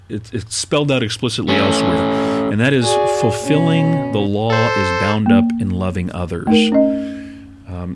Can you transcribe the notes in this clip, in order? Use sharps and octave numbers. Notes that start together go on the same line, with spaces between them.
A3 C#4
F#4 G#4 D5
B2 C#4
A4 C5
A#3
A3 D#4 A#4
C#4 D#5